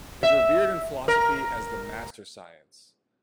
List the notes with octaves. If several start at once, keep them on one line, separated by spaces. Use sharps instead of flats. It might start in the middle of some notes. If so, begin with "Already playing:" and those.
E5
A#4